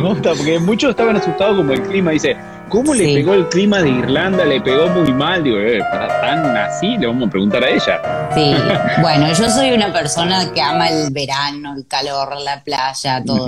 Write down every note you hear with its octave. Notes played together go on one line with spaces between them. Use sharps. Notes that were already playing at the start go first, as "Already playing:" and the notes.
Already playing: A2 F#3 B3 G4
F4 G4
F#4 G#4
G4 A4
A#1 G#2 F3
A4 B4
F1 E2 C#3 F3 G#3
C#5 D#5
D5 E5
C#5 D#5
F5
G1 G2 D3 D5 E5
D#5 F5
F5
E5
D#5 F5
C5 D5
F5
D5 E5
E1 D#2 D3 D#5 F5
E5 F#5
D5 E5
D#5 F5
E5 F#5
D#5 F5
D5 E5
E5 F#5
A#1 A#2 F#3
E5 F#5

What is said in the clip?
¿Cómo está? Porque muchos estaban asustados como el clima, dice, ¿cómo le pegó el clima de Irlanda? ¿Le pegó muy mal? Digo, eh, para tan así, le vamos a preguntar a ella. Sí, bueno, yo soy una persona que ama el verano, el calor, la playa, todo.